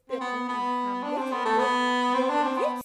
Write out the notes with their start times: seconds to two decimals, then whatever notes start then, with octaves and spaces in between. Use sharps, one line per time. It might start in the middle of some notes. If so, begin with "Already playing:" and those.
0.09 C4
0.21 B3
0.48 B3
1.03 D4
1.17 C4
1.32 B3
1.45 A3
1.59 B3
2.14 C4
2.29 D4
2.43 C4
2.57 B3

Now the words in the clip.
به قول حمله کرد و با یک